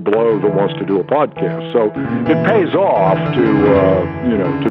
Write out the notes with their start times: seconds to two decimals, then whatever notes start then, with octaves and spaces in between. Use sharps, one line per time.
0.16 D3
0.31 D3
0.42 E3
0.53 D3
1.36 E3
1.96 C#3
2.05 A#2
2.12 B2
2.26 E3
2.95 E3
3.06 D3
3.16 E3
3.26 D3
3.36 C#3
3.46 D3
3.56 E2
3.66 F#2
3.76 E3
4.35 C#3
4.44 D3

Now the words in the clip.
Blow that wants to do a podcast. So it pays off to uh, you know to